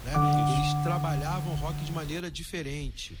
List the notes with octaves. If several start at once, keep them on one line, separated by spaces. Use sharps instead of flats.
D3 F#5 D6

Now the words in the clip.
né? Isso. Eles trabalhavam rock de maneira diferente.